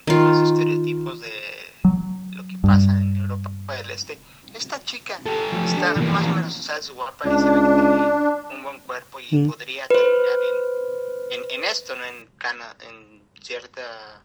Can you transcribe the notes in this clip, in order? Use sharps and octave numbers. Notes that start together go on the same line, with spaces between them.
D#3 F4
F#3
G2
G4 A4
F3 F#3 A3
D4 A4
F2 B2 E3 A#3
A#2 F3 C#4
C#2 D4
B4 C5